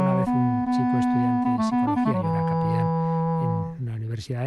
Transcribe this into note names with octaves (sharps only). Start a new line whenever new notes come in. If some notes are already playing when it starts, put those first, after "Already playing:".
Already playing: F#3
B3
B3
B3
A3
B3
D4
B3
A3
F#3
E3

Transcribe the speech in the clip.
una vez un chico estudiante de psicología, yo era capellán en una universidad